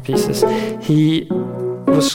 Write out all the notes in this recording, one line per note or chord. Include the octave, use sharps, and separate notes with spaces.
B2 F#3 G#3 G#4
A3 A4
B2 F#3
C#4 C#5